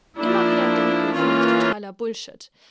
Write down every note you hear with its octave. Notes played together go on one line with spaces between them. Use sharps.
F3 A#3 D4 E4
E3 A#3 C#4 F4